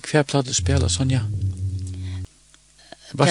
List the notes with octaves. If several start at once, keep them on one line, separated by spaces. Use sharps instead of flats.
F2
G#2
F#2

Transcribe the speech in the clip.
hver platt du spiller, Sonja? Var